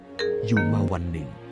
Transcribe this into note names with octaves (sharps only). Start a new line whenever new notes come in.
G#4 A#4
D#3 A#3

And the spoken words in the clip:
อยู่มาวันหนึ่ง